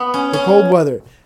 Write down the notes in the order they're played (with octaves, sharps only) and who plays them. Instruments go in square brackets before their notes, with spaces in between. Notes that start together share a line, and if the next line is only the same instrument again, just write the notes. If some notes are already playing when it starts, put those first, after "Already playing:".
Already playing: [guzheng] B3
C#4
C#4